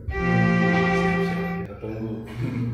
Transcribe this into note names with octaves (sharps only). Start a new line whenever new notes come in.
F3 G4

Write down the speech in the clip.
Hmm, siap siap kita tunggu.